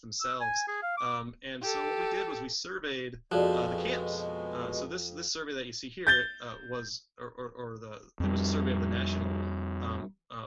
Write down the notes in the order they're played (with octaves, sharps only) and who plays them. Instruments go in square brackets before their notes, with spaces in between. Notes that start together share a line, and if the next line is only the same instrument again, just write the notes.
[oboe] E6
G#5
G#4
F5
D6
[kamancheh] G4 A4
[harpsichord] F2 F3 [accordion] B2 G#3 [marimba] F#4 G#4 D5
[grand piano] G6 A6 G7
[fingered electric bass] F2 G3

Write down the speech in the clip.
themselves. Um, and so what we did was we surveyed uh, the camps. Uh, so this this survey that you see here uh, was or, or, or, the it was a survey of the national um, uh,